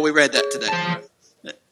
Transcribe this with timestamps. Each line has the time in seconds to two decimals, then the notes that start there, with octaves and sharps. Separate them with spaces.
0.34 G#4 C#5
0.69 C5 A5